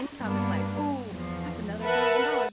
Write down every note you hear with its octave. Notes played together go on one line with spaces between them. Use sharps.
G2 A#3 B3 D4
E2 F3
A#4 B4 E5 F#5 A5